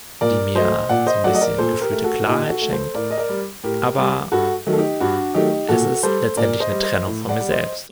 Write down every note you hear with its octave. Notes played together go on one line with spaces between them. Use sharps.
A#2 A#4 D5
F#3 A3 C5 D#5
A#2 D5 F#5
C5 D#5
F#3 A3 D5 F#5
D#5
A#4 D5
A#2 A4 C5
G4 A#4
A3
F#4 A4
A#2 D#4 G4
F#4 A4
A3
A4 C5
A2 A#4 D5
D#5
A#4 D5
G3
A2 G4 A#4
G3
G2 F#4 A4
D#3 F#3 A3
A4
D#4 G4
G2 D4 F#4
D#3 F#3 A3 D#4 G4
A#2 F#4 A4
G3 A4 C5
A#2 A#4 D5
C5 D#5
G3
C5 D#5
A2
D5 F#5
G3
C5 D#5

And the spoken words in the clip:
die mir so ein bisschen gefühlte Klarheit schenkt. Aber es ist letztendlich eine Trennung von mir selbst.